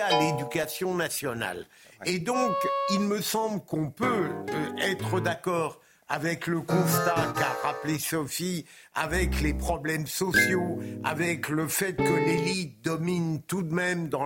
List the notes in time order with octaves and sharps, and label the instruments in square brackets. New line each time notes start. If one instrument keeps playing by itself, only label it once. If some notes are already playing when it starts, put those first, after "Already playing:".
[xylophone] A#4 D5 F#5 G#5 B5
[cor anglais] C#5
[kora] G2 F#5 [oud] D#3 F4
[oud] B3 G#4
A2
[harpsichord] A#2 C#3 E3 F#3 A#4
F4 G#4 A4 C5 E5 F5
A#2 D3 D4 D#4 G#4 A4
D#4 G4 A4 B4 C#5 F5
[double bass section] C2
[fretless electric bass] G#2 B2 [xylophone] G6 G#6 C7
[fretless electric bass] C#3 G3 [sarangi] A4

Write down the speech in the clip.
à l'éducation nationale. Et donc, il me semble qu'on peut euh, être d'accord avec le constat qu'a rappelé Sophie, avec les problèmes sociaux, avec le fait que l'élite domine tout de même dans